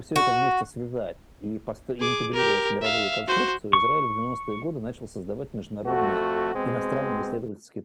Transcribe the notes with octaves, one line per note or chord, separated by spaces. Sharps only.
F#4
G#4 D6
G4 A#4
E5 F5
F#4 C5
C#6
F2 A3 F#4
B2 G#3 C4